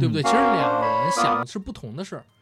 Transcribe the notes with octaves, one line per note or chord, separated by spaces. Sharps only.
A#3 C#4 F#4 F5
D4 C5
C#5 B5
A#3 B3 F4 A#4 D5 D#6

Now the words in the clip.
对不对？其实两个人想的是不同的事儿。